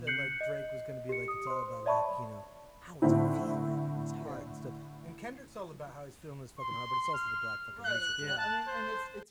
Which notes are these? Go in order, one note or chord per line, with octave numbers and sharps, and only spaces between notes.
F#6 G6 C7 C#7 F#7
D#5
G4 C#7
D#6
C5 C6
C#5 D5 E5 A5 B5 C#6
A2 D3 C4 E4
C6
F6
F#6
A5
C5